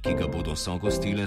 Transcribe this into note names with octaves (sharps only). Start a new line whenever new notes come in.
C2 A#2 A3 C5
F2 E3 G3 C5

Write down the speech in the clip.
ki ga bodo sogostile